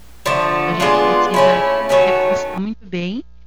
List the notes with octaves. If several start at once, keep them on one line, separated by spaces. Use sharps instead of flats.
D3 F3 A3
G#3 B3 D4 F4
A3 C#4 E4
D#3 F#3 A3 C#4